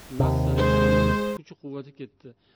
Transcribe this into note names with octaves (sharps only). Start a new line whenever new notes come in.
D#2 C3
G#3 C5